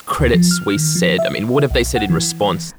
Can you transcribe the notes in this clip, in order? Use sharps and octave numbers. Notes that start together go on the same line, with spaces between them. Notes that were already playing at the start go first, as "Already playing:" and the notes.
D2
F3
F6
D#3
F3
E5
B1
F#5
E3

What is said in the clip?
Credit Suisse said? I mean, what have they said in response?